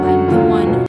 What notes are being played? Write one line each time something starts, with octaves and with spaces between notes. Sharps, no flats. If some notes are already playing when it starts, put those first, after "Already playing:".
Already playing: F#2 D3 F#3 F#4
D#2 D3 F#3 F4
B2 F#3